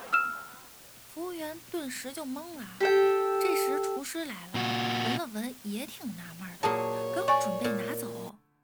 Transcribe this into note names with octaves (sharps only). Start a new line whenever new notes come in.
E6 F6 E7
G4 A4 G5
A#2 F#4
A#2 F#3 G#4 C#5 A5
D5 G#5 C#6
A#2